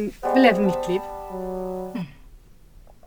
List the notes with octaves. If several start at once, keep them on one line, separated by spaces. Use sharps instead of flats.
G3 G#3 B3 C5
A5 B5
F#3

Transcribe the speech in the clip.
leve mitt liv.